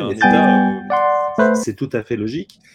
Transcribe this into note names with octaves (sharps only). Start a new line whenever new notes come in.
G3 B3 G5 G#5 G6 A6
D5 F#5 C6
A3 B4 C5